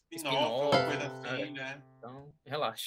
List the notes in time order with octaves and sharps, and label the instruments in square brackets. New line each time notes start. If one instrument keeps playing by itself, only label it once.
[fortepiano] C3 [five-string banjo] A4 B4 F5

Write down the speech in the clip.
Spin-off, coisa assim, é. né? Então, relaxa.